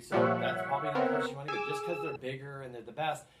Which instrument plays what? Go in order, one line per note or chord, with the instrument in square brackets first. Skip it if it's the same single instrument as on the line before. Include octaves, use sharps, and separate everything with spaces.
[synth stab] A#2 F3 G3 [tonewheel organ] C#5 E5 F#5
[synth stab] B3 C4 A#4
[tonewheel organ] G#4 E6 [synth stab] G#5 D6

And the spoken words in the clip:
So that's probably not a person you want to go. Just because they're bigger and they're the best